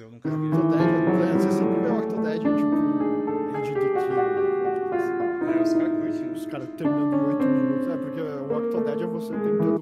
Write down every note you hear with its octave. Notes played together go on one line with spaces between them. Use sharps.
D#3
E3
F3
F#3
G3
A3
A3
A3
D4
D#4
G#4
A4
G#4
G4
F#4
G4
F#4
G4
F#4
F4
F4
D#4
E4
D#4
D4
C#4
C4
A#3
A3
G#3
E3